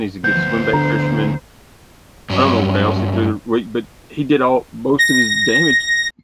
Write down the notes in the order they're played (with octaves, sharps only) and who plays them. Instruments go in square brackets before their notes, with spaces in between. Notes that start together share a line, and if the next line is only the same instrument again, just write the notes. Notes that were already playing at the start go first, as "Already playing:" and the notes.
[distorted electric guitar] D2 B3 [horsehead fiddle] C5 [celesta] G6
[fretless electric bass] D3 [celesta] A#5
[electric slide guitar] G2 F#3 C#4
[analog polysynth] A#6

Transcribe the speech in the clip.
He's a good swim bait fisherman. I don't know what else he threw the week, but he did all most of his damage